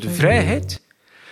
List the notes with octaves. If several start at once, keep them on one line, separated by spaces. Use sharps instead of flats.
F3
D3
F#2